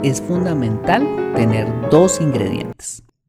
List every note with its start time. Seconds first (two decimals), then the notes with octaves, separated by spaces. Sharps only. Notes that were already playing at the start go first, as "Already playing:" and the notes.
Already playing: G#2 D#3 F#3 B3 E4
0.34 F2 C3 E3 G3
0.84 C#3 F#3 A3 G4
1.01 G#4
1.18 F#4
1.34 E2 C3 E3 A3 D4 G4
1.50 A4
1.83 F#2 D#3 G#3 C#5
1.94 C5
2.04 C#5
2.33 A#2 F3 G#3 B3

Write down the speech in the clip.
es fundamental tener dos ingredientes.